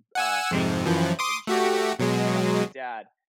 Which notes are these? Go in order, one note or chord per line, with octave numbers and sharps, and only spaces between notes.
F#5 G#5 E6
F2 G#2 C3
F#2 E3 F3
C6 D6 D#6
A3 F#4 G4
B2 F#3 G#3